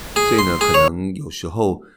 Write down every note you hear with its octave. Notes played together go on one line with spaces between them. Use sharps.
G#4
C6
G#4
C#5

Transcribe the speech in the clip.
所以呢，可能有时候